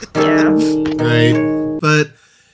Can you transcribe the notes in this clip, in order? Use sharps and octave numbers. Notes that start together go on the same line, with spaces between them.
D#3 G3 C#4 G#4 A4
D#3
G#3 C#5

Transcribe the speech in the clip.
Yeah. right, but